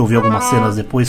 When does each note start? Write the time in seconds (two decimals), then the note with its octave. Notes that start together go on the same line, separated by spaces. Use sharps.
0.14 B4
0.22 C#5
0.30 A3
0.38 B3